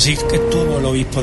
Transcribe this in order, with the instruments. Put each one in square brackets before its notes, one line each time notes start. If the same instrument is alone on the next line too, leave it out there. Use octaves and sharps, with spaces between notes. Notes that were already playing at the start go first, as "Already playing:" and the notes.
[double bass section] C2 A#3 [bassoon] A#4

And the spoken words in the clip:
sí que estuvo el obispo